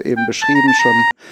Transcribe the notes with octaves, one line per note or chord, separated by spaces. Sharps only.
G5
A5
A#5
A5
A#5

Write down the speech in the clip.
eben beschrieben, schon